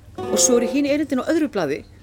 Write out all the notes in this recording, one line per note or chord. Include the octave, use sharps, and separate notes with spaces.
F3 A3 B3 F#4